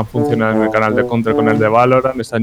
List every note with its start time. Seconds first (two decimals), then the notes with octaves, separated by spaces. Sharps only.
0.15 D3
0.52 A2
0.90 B2
1.28 D3